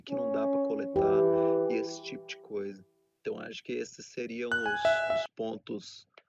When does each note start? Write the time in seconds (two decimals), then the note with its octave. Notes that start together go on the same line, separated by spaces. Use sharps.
0.11 C#4
0.96 E3 G4
4.52 F#6
4.66 G#5
4.85 E5
5.10 E5